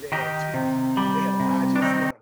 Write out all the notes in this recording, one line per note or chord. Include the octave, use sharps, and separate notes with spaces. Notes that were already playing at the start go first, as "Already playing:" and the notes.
D#3 D#4 G4
C3
G3
C3
D4
D#3 C4 D#4